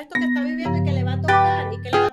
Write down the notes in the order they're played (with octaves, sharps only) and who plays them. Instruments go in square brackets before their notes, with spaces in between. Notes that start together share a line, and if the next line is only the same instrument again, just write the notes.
[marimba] B3 [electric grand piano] A#6
[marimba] G2 C#3 F3
[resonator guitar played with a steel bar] G4 B4 [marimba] D6 F#6 [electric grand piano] A6
[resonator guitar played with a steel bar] F4 [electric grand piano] G#4 G5